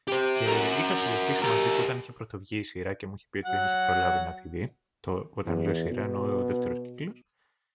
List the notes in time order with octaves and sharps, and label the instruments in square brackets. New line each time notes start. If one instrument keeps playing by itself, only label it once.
[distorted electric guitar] G4 C5
F#4 A#4
G4 A#4
[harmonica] F#3 F#5
[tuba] E2
B2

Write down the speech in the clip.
Και είχα συζητήσει μαζί του όταν είχε πρωτοβγεί η σειρά και μου είχε πει ότι δεν είχε προλάβει να τη δει. Το, όταν λέω σειρά εννοώ ο δεύτερος κύκλος.